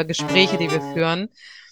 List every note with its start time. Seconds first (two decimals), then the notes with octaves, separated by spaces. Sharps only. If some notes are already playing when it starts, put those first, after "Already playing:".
0.19 D3
0.28 C#3 D4
0.48 E4
0.68 G4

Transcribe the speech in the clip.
äh, Gespräche, die wir führen,